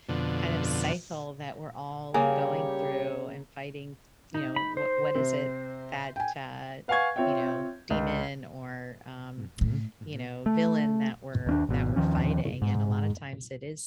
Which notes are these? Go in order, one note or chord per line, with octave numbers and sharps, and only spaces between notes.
F2 B2 D3
C#3 G3 A#3 G4 C#5 G#5
D#4
B5
C5
C3 C4
G5 G#5
B4 F5 F#5 G#5 C#6 G#6
C4 F4 C#5 E5 G5
C#2
A2
A3
D#2 C#4 D4
G#1 B2
D#2 D#3 F3 C#4
G#2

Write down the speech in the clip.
kind of yes. cycle that we're all going through and fighting you know what what is it that uh, you know demon or um, mm-hmm, mm-hmm. you know villain that we're that we're fighting and a lot of times it is